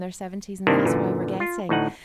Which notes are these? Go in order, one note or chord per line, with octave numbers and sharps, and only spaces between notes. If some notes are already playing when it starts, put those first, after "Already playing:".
G2 C3 D#3 A#3 D4 E4
F#2 A#2 D3 E3
F4
D2 A2 D#4 F#5